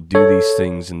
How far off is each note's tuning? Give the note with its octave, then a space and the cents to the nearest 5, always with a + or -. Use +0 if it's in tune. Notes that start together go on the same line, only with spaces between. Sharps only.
A4 +0 C#5 +0